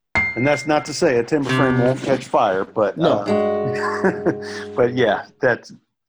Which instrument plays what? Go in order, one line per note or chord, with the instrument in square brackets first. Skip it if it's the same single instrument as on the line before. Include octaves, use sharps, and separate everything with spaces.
[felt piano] C7
[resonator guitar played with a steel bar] C3
[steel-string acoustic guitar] G2 G#3 F#4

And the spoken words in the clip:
And that's not to say a timber frame won't catch fire, but no. Uh, but yeah, that's